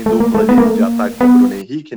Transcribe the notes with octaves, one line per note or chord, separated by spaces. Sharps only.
A3
A#3
A3
B3
A#3
A3
A#3
B3